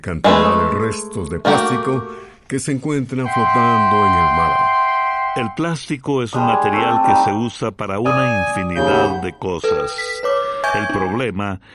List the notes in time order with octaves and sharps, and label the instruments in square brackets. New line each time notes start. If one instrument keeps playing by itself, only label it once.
[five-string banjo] G#3 A3 B4
A3 A#3 F#4 G4
[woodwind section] E5 F#5 G5 C6
[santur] G3 G#3 D4 D#6
G#5
A3 C4
A3
G3 D#4
[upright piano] D5 D6 D#6 [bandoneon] G#5
[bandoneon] D#2 C#3 G6
[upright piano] F#5 B5
[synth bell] A4 B4
B6
B4 C#5 D6
E5 G#5 C#6 G6 G#6
D4